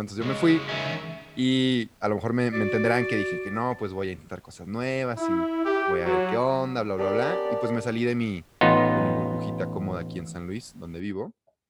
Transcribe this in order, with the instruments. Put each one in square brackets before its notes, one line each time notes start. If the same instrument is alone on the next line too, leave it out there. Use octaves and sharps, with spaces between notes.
[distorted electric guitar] C#3 F#4 [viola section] G#3 [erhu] C#5
[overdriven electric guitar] D#3 C#4 [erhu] E5
[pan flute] F#4 [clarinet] D5
[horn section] E4
G4
F#3
[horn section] B3 C#4 G4 [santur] D4 A#4 [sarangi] D5
[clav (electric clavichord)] A1 B3 D#4 F4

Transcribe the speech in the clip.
Entonces yo me fui y a lo mejor me, me entenderán que dije que no, pues voy a intentar cosas nuevas y voy a ver qué onda, bla, bla, bla. Y pues me salí de mi, de mi burbujita cómoda aquí en San Luis, donde vivo.